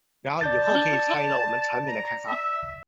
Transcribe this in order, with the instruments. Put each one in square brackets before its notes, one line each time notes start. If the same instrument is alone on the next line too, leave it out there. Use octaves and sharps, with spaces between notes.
[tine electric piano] D5 G6 A6 [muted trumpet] A5
[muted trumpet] A#5
E5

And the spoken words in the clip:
然后以后可以参与到我们产品的开发。